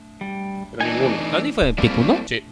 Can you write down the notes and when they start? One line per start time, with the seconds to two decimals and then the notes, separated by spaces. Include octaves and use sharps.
0.21 G3
0.81 E3 A3 D4 D#4 G#5
1.78 G3 A3 A#3 C4 E4 D5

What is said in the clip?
Pero ninguno. ¿Clowney fue pick 1? Sí.